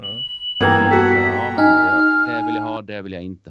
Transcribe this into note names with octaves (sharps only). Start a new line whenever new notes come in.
F#7
G2 E3 A#3 B3 G5 A#5 G#6
F#4 A4 B6
D#4 G#5 F6